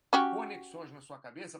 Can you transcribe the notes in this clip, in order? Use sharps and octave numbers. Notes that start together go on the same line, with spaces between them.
C#4 F#4 G4